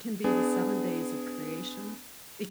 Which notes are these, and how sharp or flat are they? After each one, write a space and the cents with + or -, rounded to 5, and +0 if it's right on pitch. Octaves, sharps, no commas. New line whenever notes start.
B3 +35 D4 +0 G#4 +5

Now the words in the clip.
can be the seven days of creation. It